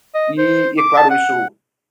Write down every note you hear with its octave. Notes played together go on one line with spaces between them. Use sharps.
D#5
C5
D6
A5
F#5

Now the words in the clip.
E, e, é claro, isso